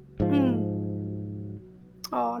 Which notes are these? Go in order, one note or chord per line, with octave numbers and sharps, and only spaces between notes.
G#2 F3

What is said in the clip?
Mm. Ja,